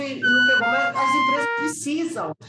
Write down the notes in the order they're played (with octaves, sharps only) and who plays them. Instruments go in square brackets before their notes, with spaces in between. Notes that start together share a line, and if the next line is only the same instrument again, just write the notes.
[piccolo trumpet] F#6
F5
C6
A#4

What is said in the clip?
e, e não pegou. Mas as empresas precisam.